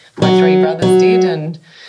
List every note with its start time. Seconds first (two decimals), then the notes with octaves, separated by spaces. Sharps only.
0.22 F#3
0.82 F#3